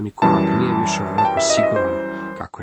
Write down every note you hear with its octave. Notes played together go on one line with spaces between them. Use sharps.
F#2 E3 G3 A5
A5
G5
E5
D#5
E5
D#5
C5